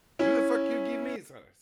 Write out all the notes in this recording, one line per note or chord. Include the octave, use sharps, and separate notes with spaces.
C#4 E4